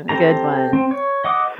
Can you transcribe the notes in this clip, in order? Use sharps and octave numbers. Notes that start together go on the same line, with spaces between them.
C4 G4 A4 A#5
C4
C#5
D#5 F#5 D6 D#6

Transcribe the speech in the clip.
Good one.